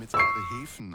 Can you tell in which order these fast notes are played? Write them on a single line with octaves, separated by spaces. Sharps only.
E6 C#6 C7